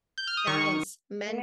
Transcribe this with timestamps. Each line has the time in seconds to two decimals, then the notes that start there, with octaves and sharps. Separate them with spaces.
0.18 G6
0.27 F6
0.37 D#6
0.47 D#3 C#6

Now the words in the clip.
Guys, men.